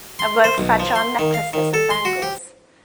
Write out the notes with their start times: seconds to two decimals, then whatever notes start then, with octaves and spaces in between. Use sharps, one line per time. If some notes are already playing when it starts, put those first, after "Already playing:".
0.19 C6
0.44 C5
0.58 B1
0.80 F3
0.96 C6
1.19 D#3
1.34 F5
1.53 D#3
1.74 A4
1.90 C6
2.05 F#4
2.22 G4